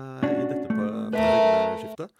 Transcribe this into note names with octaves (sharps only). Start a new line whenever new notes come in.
C#4 D4 F#4
A3
A3 A#4 B4 E5